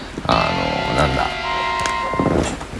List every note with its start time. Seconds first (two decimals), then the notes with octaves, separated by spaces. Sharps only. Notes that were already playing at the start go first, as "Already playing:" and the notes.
0.32 F#4 E5 F5 A5
1.44 A#5 C6